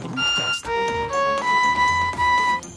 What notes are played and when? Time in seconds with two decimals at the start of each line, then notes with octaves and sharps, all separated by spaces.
0.18 F6
0.67 A#4
1.11 C#5
1.44 B5
1.77 B5
2.18 B5